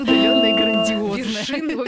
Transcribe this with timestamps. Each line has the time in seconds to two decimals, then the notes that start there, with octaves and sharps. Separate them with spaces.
0.08 A3 C4 E4 F7